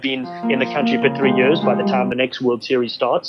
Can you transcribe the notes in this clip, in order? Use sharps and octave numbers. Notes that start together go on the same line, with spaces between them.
F3
A#3 F4 A#4
F3
A#3 F4 A#4
C#3
F3 G#3 D#4 G4
C#3
F3 G#3 D#4 G4
G3